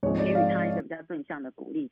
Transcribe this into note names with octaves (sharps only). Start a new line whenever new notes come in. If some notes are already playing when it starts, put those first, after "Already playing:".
G#2 F3 G#3 C4 C#5
D5
F5